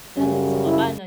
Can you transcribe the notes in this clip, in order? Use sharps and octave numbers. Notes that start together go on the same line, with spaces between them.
F#2 C#3 G3 C#4
E4